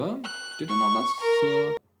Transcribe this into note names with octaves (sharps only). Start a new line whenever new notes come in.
F#6
C#6
A#4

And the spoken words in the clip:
Steht da noch was zur.